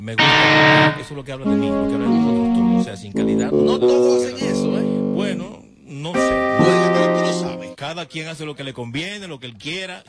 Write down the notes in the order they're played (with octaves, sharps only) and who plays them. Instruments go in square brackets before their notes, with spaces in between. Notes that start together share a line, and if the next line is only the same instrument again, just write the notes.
[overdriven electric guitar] D3 D#4
[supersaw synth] G#3 C#4
F#3 A#3
[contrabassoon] A1
D2
B2
G1
[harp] C4 [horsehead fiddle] G4 D#5 [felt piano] D7
[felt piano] F3 F#4
[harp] D#4 C5